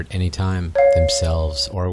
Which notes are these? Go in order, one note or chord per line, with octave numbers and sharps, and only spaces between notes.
C#5 F5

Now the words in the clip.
at any time themselves or